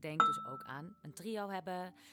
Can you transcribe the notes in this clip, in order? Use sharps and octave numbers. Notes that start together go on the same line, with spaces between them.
E6